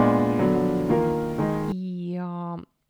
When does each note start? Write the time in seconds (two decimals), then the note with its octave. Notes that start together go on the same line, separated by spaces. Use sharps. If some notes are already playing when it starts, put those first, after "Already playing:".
Already playing: A#2 G#3 B3 D4
0.39 D3 F#3 B3 D4
0.89 D#3 A#3 F4 A#4
1.38 D#3 G#3 D#4